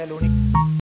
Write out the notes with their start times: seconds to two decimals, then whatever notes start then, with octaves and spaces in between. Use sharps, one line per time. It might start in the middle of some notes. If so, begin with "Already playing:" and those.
0.21 C#2 B2 G#3
0.54 D#3 A#5 C#6